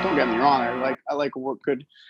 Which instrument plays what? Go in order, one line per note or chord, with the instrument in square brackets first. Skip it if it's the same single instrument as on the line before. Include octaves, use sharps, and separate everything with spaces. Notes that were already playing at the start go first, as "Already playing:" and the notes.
Already playing: [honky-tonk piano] B1 B2 F#3 F4 F5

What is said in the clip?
Don't get me wrong. I like I like a good